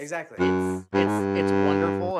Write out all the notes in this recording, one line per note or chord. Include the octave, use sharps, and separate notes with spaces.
F#2
G2
G#2
G2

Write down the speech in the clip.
exactly It's it's it's wonderful,